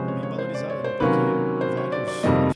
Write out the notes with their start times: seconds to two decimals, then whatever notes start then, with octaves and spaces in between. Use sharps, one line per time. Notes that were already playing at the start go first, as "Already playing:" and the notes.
Already playing: C3 F3 G#3 C#4 B4 C5
0.08 C#5
0.23 C#5
0.39 C5
0.54 D5
0.70 C#5
0.84 C5
1.00 C3 D#3 F#3 A#3 C#4 B4
1.61 C5
1.77 C#5
1.92 D5
2.08 D5
2.23 F2 C3 D#3 G3 A#3 D#5